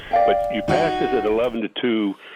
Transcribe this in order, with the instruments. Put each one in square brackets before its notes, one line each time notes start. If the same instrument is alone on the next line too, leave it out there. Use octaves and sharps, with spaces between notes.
[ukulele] D5 F5 G5
[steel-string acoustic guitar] D#4 F#4